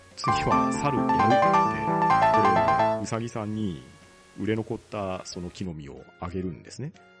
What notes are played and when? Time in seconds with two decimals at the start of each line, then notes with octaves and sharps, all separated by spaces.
0.24 D6
0.28 D2 G5 C6
0.51 C3 A3 C4 A5 D6
0.74 D2
0.97 C3 A3 C4
1.09 A5
1.19 A2 G5 C6
1.30 D5 G5
1.42 E3 G3 G5 C6
1.54 A5 D6
1.65 A2
1.87 E3 G3
2.02 A5
2.10 A1 G5 C6
2.22 E5 A5
2.34 A2 A3 A5 D6
2.45 G5 C6
2.55 A1 E5 A5
2.68 G5 C6
2.79 A2 E5 A5